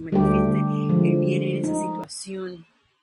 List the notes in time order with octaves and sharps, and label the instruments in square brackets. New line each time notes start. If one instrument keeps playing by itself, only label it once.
[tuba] D2 [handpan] G3 A3 G4
[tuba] D3
[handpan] F3 G#3
D#4